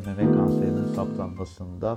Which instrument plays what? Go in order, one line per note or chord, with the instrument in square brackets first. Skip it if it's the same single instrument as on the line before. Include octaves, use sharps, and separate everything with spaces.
[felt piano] D#3 A3 B3 F4 G4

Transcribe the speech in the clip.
meme kanserinin saptanmasında